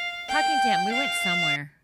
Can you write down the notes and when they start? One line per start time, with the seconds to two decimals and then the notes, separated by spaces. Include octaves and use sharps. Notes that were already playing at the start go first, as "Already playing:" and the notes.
Already playing: F5
0.29 G5
0.92 F5